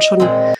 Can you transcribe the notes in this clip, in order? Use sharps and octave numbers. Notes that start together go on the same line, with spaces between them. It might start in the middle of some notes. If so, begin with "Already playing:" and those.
Already playing: D#5
A#2 G#3 C4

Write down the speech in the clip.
schon